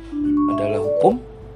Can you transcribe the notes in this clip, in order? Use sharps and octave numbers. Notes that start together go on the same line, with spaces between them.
D4
D4
C#6
E5
A4
D5
B4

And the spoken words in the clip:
adalah hukum